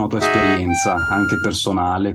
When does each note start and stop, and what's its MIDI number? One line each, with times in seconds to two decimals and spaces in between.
0.19 0.53 63
0.19 0.53 66
0.19 0.53 68
0.19 0.53 76
0.67 0.95 79
0.96 1.46 89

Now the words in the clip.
una tua esperienza, anche personale,